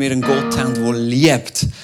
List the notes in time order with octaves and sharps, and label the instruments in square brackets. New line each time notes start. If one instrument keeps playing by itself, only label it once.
[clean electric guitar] A#3 D5 D#5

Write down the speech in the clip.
wir einen Gott haben, der liebt.